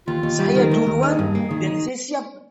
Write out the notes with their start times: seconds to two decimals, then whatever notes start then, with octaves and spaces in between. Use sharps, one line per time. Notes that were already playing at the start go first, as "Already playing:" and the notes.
0.07 D#2 F4
0.23 D#2
0.39 G3
0.55 D#3 A#4
0.71 D#2
0.86 D#2
1.03 D#4 G#4
1.19 G2
1.35 A#3
1.51 D#3 G#4
1.67 D#4